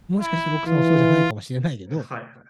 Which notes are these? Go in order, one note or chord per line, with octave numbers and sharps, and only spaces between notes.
E4
E3 F4